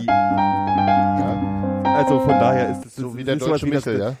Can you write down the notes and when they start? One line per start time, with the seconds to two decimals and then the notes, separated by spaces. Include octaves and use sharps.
0.08 G2 F5 G#5
0.30 G2
0.38 G5 A#5
0.53 G2
0.67 G#5
0.75 G2 G5
0.87 F5 G#5
0.97 G2
1.19 G2
1.41 G2
1.63 C4
1.85 C4 G5 A#5
2.07 C4
2.29 G2 F5 G#5
2.52 C4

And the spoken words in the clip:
Die, Ja. also von daher ist es So wie der deutsche wie das, Michel, ja?